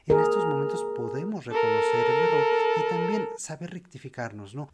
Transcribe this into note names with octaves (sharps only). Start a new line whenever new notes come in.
G#4 A#4
A4 A#4